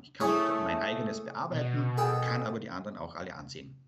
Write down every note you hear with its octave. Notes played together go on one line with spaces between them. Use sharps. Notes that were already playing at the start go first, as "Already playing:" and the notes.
A3 E4 G#4 C#5
B2
G#4 A4 G5